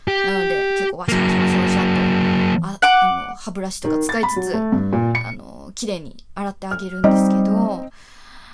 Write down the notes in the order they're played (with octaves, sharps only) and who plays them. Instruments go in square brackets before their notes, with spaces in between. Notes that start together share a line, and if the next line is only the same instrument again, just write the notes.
[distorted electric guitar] G4
F#3 A#3
[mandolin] F#5 D6
[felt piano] D#3
A6
B5
F#3
A3
G2
A#2
C#7
F6
[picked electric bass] G3 [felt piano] C4 D#4 D#5